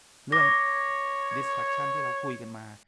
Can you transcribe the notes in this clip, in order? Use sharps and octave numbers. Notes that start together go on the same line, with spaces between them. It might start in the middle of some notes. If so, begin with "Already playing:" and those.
C#5 D6 A#6